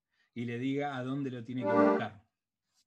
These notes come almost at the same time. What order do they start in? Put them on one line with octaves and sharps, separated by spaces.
G3 D4 A#3 G4 A3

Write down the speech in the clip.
y le diga a dónde lo tiene que buscar.